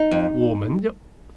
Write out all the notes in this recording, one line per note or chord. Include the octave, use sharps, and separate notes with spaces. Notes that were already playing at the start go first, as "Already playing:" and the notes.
Already playing: D#4
F2